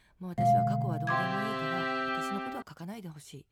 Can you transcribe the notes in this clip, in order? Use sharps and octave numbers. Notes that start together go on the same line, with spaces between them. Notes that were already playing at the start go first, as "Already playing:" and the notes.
B2 D3 G#3 F5
C4 G4 E5 C6 D6 G#6